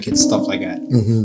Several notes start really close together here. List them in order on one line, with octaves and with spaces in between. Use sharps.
B3 D4 C4 D#4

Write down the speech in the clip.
kids, stuff like that. Mm-hmm.